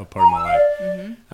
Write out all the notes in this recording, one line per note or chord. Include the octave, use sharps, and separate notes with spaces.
A#5
G#5
E6
F5
D5